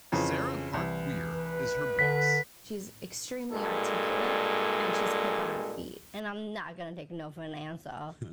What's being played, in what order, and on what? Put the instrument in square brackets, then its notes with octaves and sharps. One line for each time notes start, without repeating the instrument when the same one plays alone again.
[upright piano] F2 C#3 E3
[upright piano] C2 [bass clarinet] E3
[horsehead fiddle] B4
[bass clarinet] D3 [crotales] B6
[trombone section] G2 A#2 G#3 A4